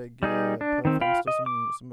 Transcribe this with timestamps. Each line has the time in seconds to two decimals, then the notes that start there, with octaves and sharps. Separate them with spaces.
0.23 G3 D#4 G#4
0.61 D4
0.85 D#3 C4
1.01 F4 F5 G5 B5
1.27 D#5
1.46 D6